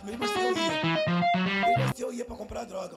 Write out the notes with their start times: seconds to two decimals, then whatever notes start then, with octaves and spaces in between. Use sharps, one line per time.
0.22 G#4
0.36 F#4
0.56 E4
0.69 D#4
0.83 E3
0.96 D#5
1.07 F3
1.22 F5
1.34 F#3
1.46 G3
1.63 F5
1.76 C2